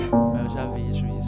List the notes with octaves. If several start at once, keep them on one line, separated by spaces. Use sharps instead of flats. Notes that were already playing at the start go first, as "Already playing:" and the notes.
Already playing: F4
A#2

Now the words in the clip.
Mas eu já vejo isso.